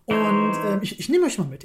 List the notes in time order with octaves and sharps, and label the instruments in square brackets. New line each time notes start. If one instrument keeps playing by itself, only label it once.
[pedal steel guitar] E3 D#4 C5 C#5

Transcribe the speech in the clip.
Und ähm, ich, ich nehme euch mal mit.